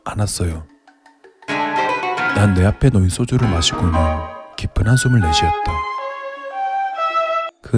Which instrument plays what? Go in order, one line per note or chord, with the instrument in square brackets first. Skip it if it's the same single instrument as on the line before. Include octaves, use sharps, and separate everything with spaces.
[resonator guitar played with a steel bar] D3 G#3 A3 D4 A4
G3 D#4 G4 C5
B4
F#4
A#2 D#3 F3 B3
C#4
[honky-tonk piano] C#2 C3
D#6
G#2 A#3
C#5 D#5 G5 B5 C6
[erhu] F#6
G#4
C6
C#5
G5
E5